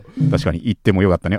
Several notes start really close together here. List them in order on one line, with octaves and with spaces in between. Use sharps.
C4 D#3 C3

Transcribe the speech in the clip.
うそう確かに言ってもよかったね。